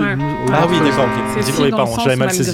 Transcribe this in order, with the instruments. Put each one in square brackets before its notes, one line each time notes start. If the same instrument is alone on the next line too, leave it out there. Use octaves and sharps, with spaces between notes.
[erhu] D#4
[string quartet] A2 C3